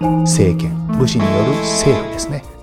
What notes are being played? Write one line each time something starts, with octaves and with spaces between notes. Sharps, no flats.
E3 D#4 C5 G#5
A3
G#3 A3 E4 C#6